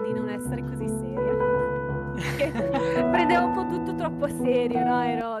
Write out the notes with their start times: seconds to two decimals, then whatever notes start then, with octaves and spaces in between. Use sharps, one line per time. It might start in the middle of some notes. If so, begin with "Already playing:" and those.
Already playing: A3 A4 B4
0.10 B2
0.45 C#2
0.80 A3
1.17 C#2 B4
1.29 A4
1.40 B4
1.52 C#2
1.88 C#2
2.24 C#2
2.59 E3 C#5
2.78 B4
2.96 B3 E5
3.14 A5
3.31 B3 A5
3.68 E3
4.03 E3
4.39 B3
4.75 E3 F#5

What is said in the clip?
di non essere così seria. Prendevo un po' tutto troppo serio, no? Ero